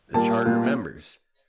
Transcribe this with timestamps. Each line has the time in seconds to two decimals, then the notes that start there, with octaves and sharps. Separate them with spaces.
0.14 A#2 G3 A#3 F4 A5
0.45 A#2 G3 A#3 F4